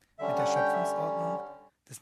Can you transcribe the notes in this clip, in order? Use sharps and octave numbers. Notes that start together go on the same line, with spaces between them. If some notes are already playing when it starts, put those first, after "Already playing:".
D3 G3 C#4 E5
F#5
G5
E5